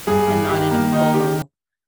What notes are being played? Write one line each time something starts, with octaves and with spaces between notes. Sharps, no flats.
G2 G#4
G2
D#3 G4
A#3
D#3 D#4
D#3 G4